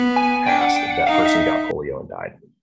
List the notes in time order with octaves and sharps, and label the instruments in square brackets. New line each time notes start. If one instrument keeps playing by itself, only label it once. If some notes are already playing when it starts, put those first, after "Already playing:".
Already playing: [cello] B3
[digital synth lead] G#5
[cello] D4 [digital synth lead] G5
[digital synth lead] F#5
G5
F#5
[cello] D#4 [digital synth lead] F5
[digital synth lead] E5